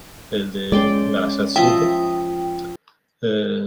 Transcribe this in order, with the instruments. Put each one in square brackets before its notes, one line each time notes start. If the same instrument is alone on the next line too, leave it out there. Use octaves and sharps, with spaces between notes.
[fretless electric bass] G#3 C#4 [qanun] D5 G5 C6
[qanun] F3 D#5 E5 [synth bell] G5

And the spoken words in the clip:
de Galasat 7. Eh,